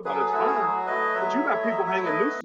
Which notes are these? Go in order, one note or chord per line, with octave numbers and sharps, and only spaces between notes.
F#3 G#4 B4
A4
G#4 B4
A3 E4 F#4 A4
G#4
F#3 F#4
A3 E4 B4 D#5
F#3 C#5 E5
A3 E4
D#5
F#3 C#5 E5
C#5 E5
A3 E4
B4 D#5
B3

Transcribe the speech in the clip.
about it, that's fine. But you got people hanging nooses